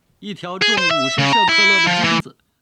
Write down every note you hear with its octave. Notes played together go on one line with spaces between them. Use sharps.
G#4
C5
E5
C#3
A#5
E4
F3
E3